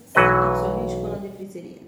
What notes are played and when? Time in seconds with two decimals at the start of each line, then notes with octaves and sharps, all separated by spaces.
0.15 B1 E3 F#3 F#4 B4 D#5